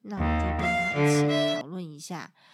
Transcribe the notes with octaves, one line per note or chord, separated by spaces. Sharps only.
D#2
F5
D3
E5